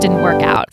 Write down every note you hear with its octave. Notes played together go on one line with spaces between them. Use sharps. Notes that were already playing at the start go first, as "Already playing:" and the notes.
Already playing: G2 D3 G3 B3
G5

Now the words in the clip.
didn't work out.